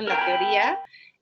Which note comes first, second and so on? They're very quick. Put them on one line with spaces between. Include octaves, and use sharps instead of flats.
A#4 G5 A#5 G#5 B5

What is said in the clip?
en la teoría,